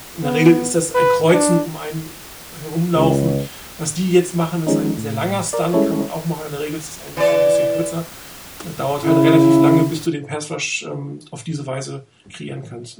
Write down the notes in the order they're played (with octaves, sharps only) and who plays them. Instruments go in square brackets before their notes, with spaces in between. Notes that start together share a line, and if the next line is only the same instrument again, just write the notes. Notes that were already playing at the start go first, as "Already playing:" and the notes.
[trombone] B3
B4
D4
[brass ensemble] C#2
[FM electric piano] D#3 F3 G#3 C#4 D#4
A2
A#4 D5
G3 G#3 C#4 E4 A4 C#5
[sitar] E3 D5
[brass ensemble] C#3 E4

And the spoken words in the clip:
In der Regel ist das ein Kreuzen um einen herumlaufen. Was die jetzt machen, ist ein sehr langer Stunt, kann man auch machen. In der Regel ist es eigentlich eher ein bisschen kürzer. Dauert halt relativ lange, bis du den Pass Rush ähm, auf diese Weise kreieren kannst.